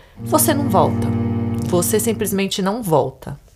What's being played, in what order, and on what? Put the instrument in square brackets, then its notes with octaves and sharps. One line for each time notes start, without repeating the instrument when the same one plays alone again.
[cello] G2 A#2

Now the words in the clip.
você não volta. Você simplesmente não volta.